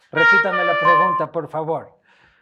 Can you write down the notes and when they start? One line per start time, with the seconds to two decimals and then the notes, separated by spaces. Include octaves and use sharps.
0.17 A#4
0.53 D5
0.85 C6 A6